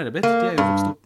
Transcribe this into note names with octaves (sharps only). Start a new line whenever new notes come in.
A#3
G2